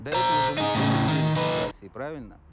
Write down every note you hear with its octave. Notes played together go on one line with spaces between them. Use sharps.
C5 A#5
D#4 G#4
A2 C#3
D#3
D#4 B4